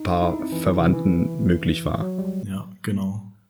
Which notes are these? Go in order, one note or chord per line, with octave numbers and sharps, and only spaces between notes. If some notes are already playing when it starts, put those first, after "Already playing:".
Already playing: D#4
E4
D#4
C4
E3
E3
C3
D#3
E3
F#3
G3